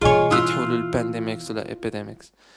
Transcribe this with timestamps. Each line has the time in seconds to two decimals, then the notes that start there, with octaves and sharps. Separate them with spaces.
0.02 B2 E3 F4 G#4 C#5 D#5 G#5
0.31 E4 F4 D#6 E6 F#6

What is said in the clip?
تيتحولوا ل pandemics ولا epidemics